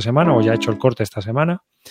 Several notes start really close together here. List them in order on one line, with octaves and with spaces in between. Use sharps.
G#3 E4 C#4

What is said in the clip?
semana, o ya ha hecho el corte esta semana.